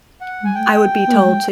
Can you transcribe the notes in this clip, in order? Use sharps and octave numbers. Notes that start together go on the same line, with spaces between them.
F#5
G#5
G5